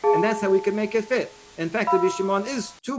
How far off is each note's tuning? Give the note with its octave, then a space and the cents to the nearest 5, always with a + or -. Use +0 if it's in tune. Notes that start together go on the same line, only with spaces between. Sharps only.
G#4 +0 F5 +0 A5 +0
F5 +0 B5 +0 E6 +20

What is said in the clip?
and that's how we can make it fit. In fact, the Shimon is too